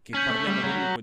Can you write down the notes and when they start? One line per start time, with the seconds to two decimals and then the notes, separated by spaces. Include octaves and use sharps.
0.14 C#4 G6 B6 F#7
0.30 A3
0.47 G3
0.63 F#3
0.80 F#7